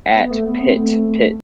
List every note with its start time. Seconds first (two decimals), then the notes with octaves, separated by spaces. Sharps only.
0.12 A3
0.16 B3
0.31 A3
0.46 B3
0.60 C4
0.74 A3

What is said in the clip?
at Pitt. Pitt